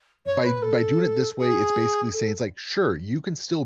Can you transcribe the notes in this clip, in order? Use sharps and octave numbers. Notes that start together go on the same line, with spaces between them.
C#5
B4
A4
G#4
G#4
A4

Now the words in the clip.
by by doing it this way, it's basically saying it's like, sure, you can still